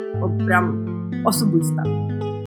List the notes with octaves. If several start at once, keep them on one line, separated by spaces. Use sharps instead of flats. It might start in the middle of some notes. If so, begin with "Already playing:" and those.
Already playing: A3 G4
G#2
A3
F3
F3
B3
D#3
D#3
G#2 G#4
B3
G#4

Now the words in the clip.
от прям особиста.